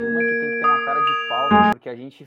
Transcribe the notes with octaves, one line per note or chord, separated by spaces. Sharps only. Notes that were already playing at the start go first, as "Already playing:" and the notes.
Already playing: A#3 G#6
D7
D#6
F7
G#3 G#6